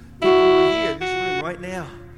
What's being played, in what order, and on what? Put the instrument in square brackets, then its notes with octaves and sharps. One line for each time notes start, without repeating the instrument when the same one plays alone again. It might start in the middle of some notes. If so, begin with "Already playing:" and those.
[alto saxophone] E4 [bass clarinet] F#4
[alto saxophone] F#4